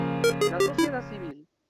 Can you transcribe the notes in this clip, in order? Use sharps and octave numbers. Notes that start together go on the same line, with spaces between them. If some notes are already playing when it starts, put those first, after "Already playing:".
Already playing: C#3 F3 A#3
A#4
G#4
G4
E4